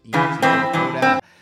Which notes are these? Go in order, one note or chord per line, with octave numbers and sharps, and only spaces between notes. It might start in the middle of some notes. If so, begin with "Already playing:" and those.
E2 C#3 E3
F2 E3 C4
G2 E3
C4